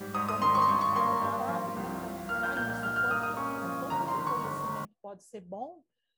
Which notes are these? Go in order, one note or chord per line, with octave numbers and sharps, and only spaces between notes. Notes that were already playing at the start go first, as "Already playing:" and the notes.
Already playing: G#2 G3
G#2 D#6
D#6
D#3 C6
C#6
C6
G2 C#6
C#6
A#3 C6
G2
F3
C2
F3
A#3 F6
G6
A#2 G6
G6
G2 F6
F6
A#3 D#6
D#6
C#4 C#6
F3
G1 A#5
C6
D#3
C#6
G1